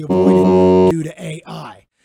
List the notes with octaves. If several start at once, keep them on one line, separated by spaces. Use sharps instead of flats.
F#2
F#2
F#2